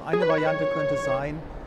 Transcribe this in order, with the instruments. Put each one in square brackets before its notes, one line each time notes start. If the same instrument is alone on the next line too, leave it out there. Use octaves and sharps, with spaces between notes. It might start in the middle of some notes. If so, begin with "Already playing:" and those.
[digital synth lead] G#4
B4
C#5
B4
C#5